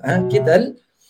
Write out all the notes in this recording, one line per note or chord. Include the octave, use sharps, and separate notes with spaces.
B2
C3